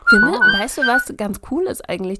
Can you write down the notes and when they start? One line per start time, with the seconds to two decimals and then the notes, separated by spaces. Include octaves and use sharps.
0.06 F6
0.14 F#6
0.40 F#6
0.48 G6
0.82 G6
0.92 F#6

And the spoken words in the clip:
Wir, Oh. Weißt du, was ganz cool ist eigentlich?